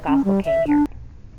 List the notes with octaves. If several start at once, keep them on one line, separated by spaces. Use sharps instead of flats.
C#4
G3
E5
D4